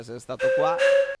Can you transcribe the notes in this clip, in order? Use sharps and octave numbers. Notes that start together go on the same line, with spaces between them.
C5
C#5